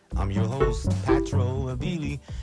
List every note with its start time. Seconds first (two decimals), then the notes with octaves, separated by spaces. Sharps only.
0.12 B1
0.36 A2 F#3
0.60 G1 F#4 A4
0.85 G2 F#3
1.09 G1 E4 G4
1.32 G2 F#3
1.56 D2
1.80 D3 F#3
2.05 D2